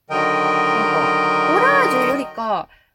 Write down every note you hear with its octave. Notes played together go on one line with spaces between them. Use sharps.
D3 D#3 F#3 A#4 D#5 G5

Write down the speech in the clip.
なんか、コラージュよりか、